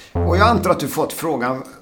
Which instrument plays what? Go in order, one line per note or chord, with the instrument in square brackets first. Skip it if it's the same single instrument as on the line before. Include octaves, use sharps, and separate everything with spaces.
[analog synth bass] F2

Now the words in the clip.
och jag antar att du fått frågan